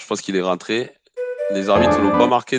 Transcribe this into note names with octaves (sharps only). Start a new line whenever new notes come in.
B4
D5
F2 A3 G#4 C5
D4
B3 C5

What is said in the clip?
je pense qu'il est rentré. Les arbitres ne l'ont pas marqué